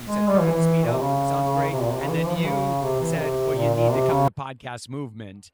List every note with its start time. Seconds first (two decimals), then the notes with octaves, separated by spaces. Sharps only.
0.09 G#3
0.27 G3
0.40 E3
0.52 E3
0.84 A#2
0.92 C3
1.00 C#3
1.73 C3
1.82 A#2
1.91 C3
2.00 C#3
2.09 E3
2.25 F3
2.35 E3
2.45 C#3
2.82 C3
3.01 E3
3.18 C3
3.55 A#2
3.73 A#2
3.92 C3
4.10 C#3